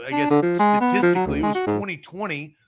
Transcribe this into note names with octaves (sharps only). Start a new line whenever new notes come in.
D4
D3
F3
G#3
B3
F3
F#3
D2
G#3
F#4
G#2